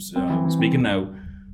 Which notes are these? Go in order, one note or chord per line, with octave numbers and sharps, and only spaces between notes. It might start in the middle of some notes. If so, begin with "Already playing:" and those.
C4
E3
E3
C4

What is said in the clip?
uh, speaking out,